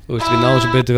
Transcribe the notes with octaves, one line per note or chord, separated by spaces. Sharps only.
E4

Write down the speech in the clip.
veist, við náðum sem betur